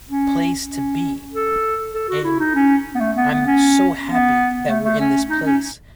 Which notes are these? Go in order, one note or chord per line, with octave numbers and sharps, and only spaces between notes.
C#4
C#4
A4
A4
F#4
E4
D#4
C#4
B3
A3
B3
B3
C#4
B3
A3
A3
C#4
D#4
C#4